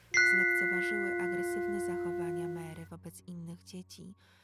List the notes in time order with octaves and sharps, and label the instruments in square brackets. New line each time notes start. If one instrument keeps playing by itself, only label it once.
[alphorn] F4 [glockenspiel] F#6 B6 C7